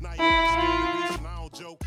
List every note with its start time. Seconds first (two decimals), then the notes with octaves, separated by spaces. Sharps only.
0.19 E4
0.55 F4